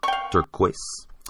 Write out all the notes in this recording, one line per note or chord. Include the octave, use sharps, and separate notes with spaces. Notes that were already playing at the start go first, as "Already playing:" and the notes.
F5 G5 C#6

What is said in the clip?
Turquoise.